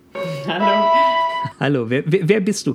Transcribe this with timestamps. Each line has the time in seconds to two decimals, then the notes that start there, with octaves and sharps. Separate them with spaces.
0.15 C#5
0.60 E5 B5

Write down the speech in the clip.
Hallo. Hallo, wer, wer, bist du?